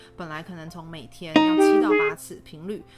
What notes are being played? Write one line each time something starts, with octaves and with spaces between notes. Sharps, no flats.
D#4
G4
G#4